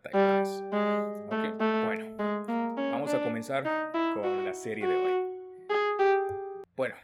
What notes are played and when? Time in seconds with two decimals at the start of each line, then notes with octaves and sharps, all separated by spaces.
0.14 G3
0.73 G#3
1.31 A3
1.60 A3
2.19 G#3
2.48 A#3
2.77 C#4
3.06 D4
3.65 D#4
3.94 E4
4.23 F#4
4.82 F#4
5.70 G#4
5.99 G4